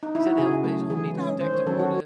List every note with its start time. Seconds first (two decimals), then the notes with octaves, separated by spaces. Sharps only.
0.03 D#4
0.15 E4
0.26 F#4
0.38 C#3 G#4
0.64 F#3 A3
0.90 E3 G#4
1.15 G#3 C#4
1.40 D#3 C5
1.54 C#5
1.67 F#3 C#4 A4
1.79 F#4